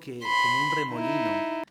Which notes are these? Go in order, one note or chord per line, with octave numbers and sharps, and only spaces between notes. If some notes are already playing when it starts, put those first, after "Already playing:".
B5 C6
D#4 E4